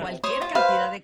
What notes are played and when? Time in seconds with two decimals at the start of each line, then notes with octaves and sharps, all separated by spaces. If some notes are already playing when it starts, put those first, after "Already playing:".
0.24 C5 C#5 D#6
0.42 F4
0.55 B4 C5 F5